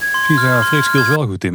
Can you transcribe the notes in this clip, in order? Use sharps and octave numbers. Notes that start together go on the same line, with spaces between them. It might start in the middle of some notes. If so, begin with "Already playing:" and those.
Already playing: G#6
C6
F6
C6
F6
G#6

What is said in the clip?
Misschien zijn Fred skills wel goed, Tim.